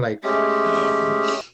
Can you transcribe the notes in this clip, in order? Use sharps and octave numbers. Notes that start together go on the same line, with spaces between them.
G#3 A3 C#4 G4